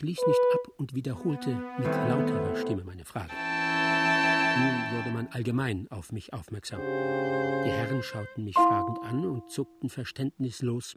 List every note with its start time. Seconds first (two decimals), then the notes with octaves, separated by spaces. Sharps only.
0.18 B4
1.08 B3
1.85 A2 C3 D#3 G3 C4
3.32 E3 C#4 E4 G5 A5 E6
6.75 C#3 D4 F#4 G4 C5
8.56 E4 F5 C6